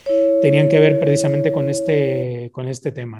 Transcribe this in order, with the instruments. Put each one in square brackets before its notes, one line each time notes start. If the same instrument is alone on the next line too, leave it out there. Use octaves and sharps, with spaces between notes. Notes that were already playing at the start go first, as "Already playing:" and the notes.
[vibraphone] E4 C#5